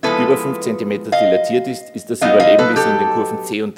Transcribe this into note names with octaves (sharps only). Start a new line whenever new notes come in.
F3 G#3 B3 E4 A4 B4
D#5 F5
F#3 B3 D#4 D#5 F5
D#5 F5
A4 B4
G4 A4